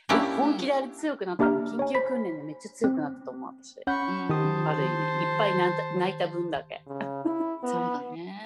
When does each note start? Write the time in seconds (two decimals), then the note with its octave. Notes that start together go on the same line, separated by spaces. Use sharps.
0.09 A#3 C#4 D4 E4 G4
1.39 A#3 D4 G4 E5 A#5 F6
1.79 C#5 G#5
1.95 C5 B5 B6
2.84 C4
3.87 C#4 F#5 B5 C#6 G6
4.29 D#3 G4 C5 A5 D#6
6.87 C#3
7.25 E4
7.63 B3